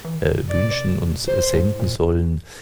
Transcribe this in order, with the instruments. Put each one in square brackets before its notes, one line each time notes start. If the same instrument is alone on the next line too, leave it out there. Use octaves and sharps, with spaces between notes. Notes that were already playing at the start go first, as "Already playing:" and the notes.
[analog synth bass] E3
D#3
D3
C#3
[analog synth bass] C3 [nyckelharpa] D5
[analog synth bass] G#2
[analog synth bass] A2 [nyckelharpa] C5
[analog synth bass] A2
A#2